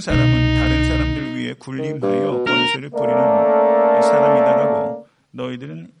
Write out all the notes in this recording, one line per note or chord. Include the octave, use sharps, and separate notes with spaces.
C2 B2 D#4
D#3
G2
B2
D2 A#4
A3 A#3 C#4 A4 A#4 D5